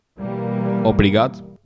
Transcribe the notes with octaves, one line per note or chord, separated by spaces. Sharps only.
B2 E3 G3 A#3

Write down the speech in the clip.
Obrigado.